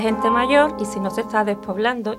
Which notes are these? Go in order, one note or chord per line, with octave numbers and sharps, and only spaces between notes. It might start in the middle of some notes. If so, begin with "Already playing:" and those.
G#3 C4 A4 C5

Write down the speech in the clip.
gente mayor y si no se está despoblando.